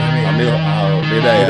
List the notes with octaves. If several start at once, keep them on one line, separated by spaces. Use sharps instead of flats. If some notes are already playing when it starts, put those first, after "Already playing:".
Already playing: D#3
D#3
E3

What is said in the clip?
hamil. Hamil hal beda ya.